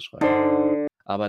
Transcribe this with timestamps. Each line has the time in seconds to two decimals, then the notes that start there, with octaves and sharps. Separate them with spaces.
0.21 D3 D#4 C5